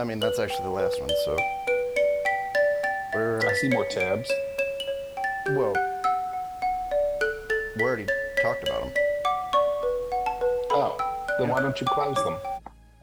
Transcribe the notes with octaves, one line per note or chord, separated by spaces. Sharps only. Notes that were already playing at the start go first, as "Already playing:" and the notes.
B4 F#7
G5
B4
D5 G7
G5 D7
B4 D7
D5 C#7
G5 B6
D5 A6
G5 A6
E5 A6
B4 B6
A6
B6
C#5 C#7
C#5 D7
C#5 E7
C#5 E7
F#7
C#5
G5
A6
G4 G6
F#5 F#6
F#5 E6
F#5
F#5
D5
A4 F#6
A4 A6
A4 B6
C#5 A6
C#5 B6
C#5 F#7
D5 B6
F#5 D6
D5 C#6
B4
F#5
A5
B4
A4 B5
G5 E6
D5 F#6
C#5 F#6
G5 D6
C#5 D6
G5